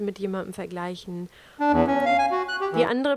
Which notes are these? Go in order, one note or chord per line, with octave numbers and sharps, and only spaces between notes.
D4
E2
C#4
F5
G#5
F#4
F#6
G4
E3